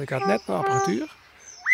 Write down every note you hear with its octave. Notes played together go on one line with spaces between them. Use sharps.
G4
G4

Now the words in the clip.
Ik had net mijn apparatuur.